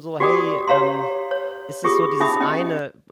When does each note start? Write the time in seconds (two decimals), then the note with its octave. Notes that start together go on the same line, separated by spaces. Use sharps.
0.20 F#4 G4 D5 G5 D6 D#6
0.68 G4 C#5 F5 A#5 C6
1.31 C#5
1.84 F4 G4 G#4 C#6 D#6
2.20 C#4 D#4 E5 B5 D#6
2.40 C#4 D#5 G5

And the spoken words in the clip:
so, hey, ähm, ist es so dieses eine,